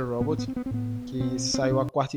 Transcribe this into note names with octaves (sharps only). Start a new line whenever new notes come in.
A2 B3
C4
B3
C4
B3
C4
A2 B3
B2 C4
C4
C#4
B2 D4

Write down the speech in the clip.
Robot, que saiu a quarta